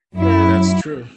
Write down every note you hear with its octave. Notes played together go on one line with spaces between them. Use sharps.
F#2 E4